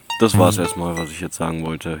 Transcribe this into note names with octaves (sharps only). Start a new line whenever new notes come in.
A#5
G#2
A4
B6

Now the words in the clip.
das war's erstmal, was ich jetzt sagen wollte.